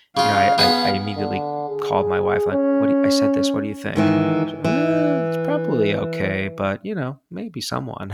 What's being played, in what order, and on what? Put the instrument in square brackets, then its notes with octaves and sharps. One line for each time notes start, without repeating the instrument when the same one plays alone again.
[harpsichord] C#3 F4 [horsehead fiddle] F5
[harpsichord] B3 G#4 B4
[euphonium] D3
G#4
C#4
[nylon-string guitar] G#2 D#3 E3
E3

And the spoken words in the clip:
You know, I, I, I immediately called my wife, like, what Do you, I said this, what do you think? eh, it's probably okay, but you know, maybe someone.